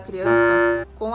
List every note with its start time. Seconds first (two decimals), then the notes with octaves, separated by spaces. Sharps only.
0.24 A#2